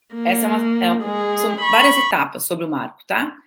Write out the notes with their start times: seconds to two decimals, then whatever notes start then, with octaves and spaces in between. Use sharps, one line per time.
0.13 A#3
1.03 G#3 G#4
1.61 B5 C#6